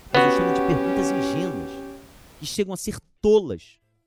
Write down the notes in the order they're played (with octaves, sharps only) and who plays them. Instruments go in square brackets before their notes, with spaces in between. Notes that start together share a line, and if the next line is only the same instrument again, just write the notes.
[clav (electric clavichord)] B3 F#4 [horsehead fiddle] C#4 G4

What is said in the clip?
Mas eu chamo de perguntas ingênuas, que chegam a ser tolas.